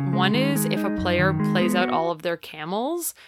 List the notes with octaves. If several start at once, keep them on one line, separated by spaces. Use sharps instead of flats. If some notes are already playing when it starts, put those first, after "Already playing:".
Already playing: C#3
G#3
D#3
G#3
D#4
F#2
D#3
G#3
B3
F#4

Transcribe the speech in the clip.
One is if a player plays out all of their camels,